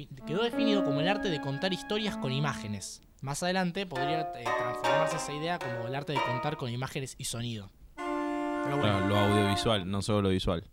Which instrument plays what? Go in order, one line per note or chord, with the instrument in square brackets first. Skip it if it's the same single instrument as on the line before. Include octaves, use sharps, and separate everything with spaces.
[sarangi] A3
[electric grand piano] C#4 [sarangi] D#4
[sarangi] G#5
A3
[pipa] F3
D3 F#4 D#5
G3 G#3 C#4 D#4
C4
F#3
E4 A#4 D5 D#5
[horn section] D4 F4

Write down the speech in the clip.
quedó definido como el arte de contar historias con imágenes. Más adelante podría eh, transformarse esa idea como el arte de contar con imágenes y sonido. Pero bueno, Claro, lo audiovisual, no solo lo visual.